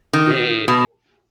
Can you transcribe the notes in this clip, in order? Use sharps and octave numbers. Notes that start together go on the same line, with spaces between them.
D#3
B2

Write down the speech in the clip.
eh,